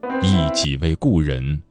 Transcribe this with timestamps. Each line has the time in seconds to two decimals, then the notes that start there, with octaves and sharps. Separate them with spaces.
0.03 B3
0.10 C4
0.33 E4